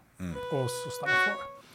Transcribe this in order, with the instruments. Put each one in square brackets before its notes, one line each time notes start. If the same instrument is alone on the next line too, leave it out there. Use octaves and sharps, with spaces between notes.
[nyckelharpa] B4
[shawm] F#4 [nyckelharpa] C#5